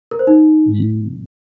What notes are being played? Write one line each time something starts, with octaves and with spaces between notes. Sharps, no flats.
A#4
C5
D#4